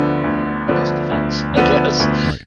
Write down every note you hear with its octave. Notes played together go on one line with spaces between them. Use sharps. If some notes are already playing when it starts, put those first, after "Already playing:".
Already playing: D2 D3 F3 B3 D4
D2
D3 F3 B3 D4
D2
D3 F3 B3 D4
D2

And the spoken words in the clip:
uh, my best defense, I Mhm. guess. Right.